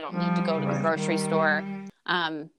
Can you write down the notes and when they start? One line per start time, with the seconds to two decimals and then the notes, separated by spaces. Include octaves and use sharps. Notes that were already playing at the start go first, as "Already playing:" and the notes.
0.11 F3 G3
0.52 C#3
0.94 D#3 G3